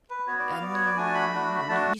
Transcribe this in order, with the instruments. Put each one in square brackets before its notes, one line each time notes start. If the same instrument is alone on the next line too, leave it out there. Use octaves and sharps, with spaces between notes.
[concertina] B4
B3 F#4 C#5
D5
F5
B3 F#4 D5
C#5
D5
A3 D4 F#4 G#5
A5
B5
A3 D4 F#4
B5
A3 D4 F#4 A5